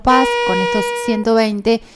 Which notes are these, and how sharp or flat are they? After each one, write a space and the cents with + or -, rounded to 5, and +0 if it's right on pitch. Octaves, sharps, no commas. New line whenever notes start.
A#4 +45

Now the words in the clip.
Paz, con estos 120,